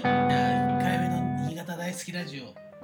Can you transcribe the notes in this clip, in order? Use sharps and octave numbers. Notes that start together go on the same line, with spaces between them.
C#2 G2 B3